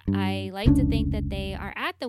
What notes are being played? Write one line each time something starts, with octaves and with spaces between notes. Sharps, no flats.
G2
F1 C#2 C#4 D4